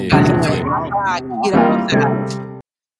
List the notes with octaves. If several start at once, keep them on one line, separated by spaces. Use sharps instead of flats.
A#1 E2 G2 C3 F#3 G#3
E3 G3 A#3 F4
C3 G3 A3